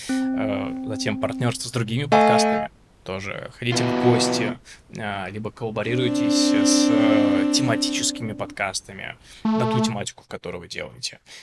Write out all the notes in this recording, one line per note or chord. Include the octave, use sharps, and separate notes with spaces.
C4
A3 D#5 F5 G#5
B2 B3 E4 F4
C4 D4
A3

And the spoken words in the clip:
Э, затем партнерство с другими подкастами тоже ходите в гости, а, либо коллаборируйтесь с э, тематическими подкастами на ту тематику, которую вы делаете